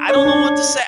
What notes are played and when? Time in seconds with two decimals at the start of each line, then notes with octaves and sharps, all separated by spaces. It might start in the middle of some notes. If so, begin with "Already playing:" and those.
Already playing: D4
0.09 C#5
0.16 C#4
0.25 D4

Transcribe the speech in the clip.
I don't know what to say.